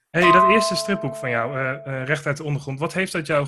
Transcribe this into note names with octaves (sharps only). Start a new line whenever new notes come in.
A3 E5 C6 D#6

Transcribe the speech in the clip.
hey, dat eerste stripboek van jou, eh, Recht uit de Ondergrond, wat heeft dat jou